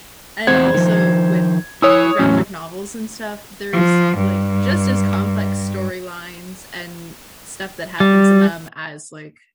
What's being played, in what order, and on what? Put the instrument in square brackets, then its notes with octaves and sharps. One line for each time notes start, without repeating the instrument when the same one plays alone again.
[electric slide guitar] E2 C4 F#5 [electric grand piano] C5 G#6
[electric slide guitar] D#3 F3
[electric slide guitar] E4 G#5 [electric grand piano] C#5 D#6 E6
[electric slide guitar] E2 A2 F#3 [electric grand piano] C#4
[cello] F3
G2
[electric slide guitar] G3